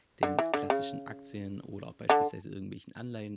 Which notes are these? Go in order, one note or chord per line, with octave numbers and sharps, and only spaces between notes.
D3
E3
D3
C#3
D3